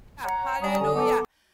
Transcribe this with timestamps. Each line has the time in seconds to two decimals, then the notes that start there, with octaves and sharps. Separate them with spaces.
0.23 C#5 F#5 A#5
0.62 G3 C#4 A#5 D#6
0.79 D3 F#3 C#4
0.95 B3 A4 D6